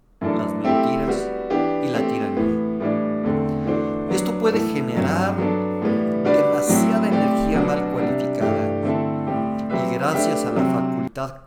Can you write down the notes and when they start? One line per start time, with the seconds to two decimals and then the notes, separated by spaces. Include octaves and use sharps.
0.21 F#2 E3 A3 D4 A4
0.64 A3 C4 E4 G4
1.07 G3 B3 F#4
1.50 E3 B3 D4 G4
1.93 A3 C4 G4
2.37 A2 E3 B3
2.80 A2 E3 G3 D4
3.23 E2 D3 A3 C4
3.66 E3 A3 D4 F#4 C5
4.09 F#3 B3 D4
4.52 A2 E3 B3 E4 A4
4.95 G2 F#3 C4
5.38 F#3 B3 D4 A4
5.82 A2 E3 G3 B3
6.24 G3 D4 F#4 B4 D5
6.68 A2 F#3 C4 E4
7.11 A2 G3 C4 G4 D5
7.54 B2 F#3 B3 D4 F#4
7.97 C3 G3 D4
8.40 G2 E3 A3 D4 G4
8.83 D3 A3 C4 E4 A4
9.27 A2 G3 C4 G4
9.70 F#3 C4 G4 B4 E5
10.12 A3 D4 G4 B4 E5
10.56 C3 F#3 C4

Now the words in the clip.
las mentiras y la tiranía. Esto puede generar demasiada energía mal cualificada y gracias a la facultad